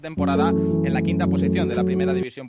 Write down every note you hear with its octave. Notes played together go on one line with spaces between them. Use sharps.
F#2
A3
E3
E3
A3
F#2
F#2
A3
F#4
F#3
F#4